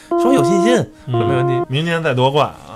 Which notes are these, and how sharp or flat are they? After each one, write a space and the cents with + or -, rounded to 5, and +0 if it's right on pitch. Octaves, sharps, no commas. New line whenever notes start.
F4 -30
F4 +0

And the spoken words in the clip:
说有信心，说没问题。明年再夺冠啊！